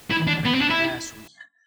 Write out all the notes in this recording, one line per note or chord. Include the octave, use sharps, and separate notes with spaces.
E4
D4
B3
C4
D4
E4